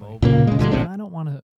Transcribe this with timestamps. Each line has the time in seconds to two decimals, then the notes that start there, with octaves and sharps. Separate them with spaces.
0.22 A#2 C#3 A#3
0.47 C#3 G#3
0.59 A#2 D3 G3 G#3
0.72 A#1 A2 C4 D4